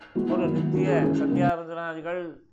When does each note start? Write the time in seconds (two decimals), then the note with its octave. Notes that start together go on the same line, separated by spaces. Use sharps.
0.15 E3 G#3 B3 F#4
0.30 E4
0.44 D#3 F#3 A#3
0.73 D#3 A#3 C#4 F#4
0.88 G#4
1.02 E3 G#3 C#4 A#4
1.30 C#3 G#3 B3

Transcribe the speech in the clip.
ஒரு நித்திய சந்தியாவந்தனாதிகள்